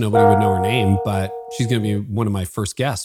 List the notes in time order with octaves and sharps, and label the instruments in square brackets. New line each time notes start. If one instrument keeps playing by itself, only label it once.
[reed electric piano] A#4 F5 F#5